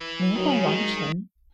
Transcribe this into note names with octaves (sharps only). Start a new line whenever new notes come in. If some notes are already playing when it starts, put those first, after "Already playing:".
Already playing: E3
D#3 F#3
C#3
D#3 G#3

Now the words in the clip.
名唤王臣，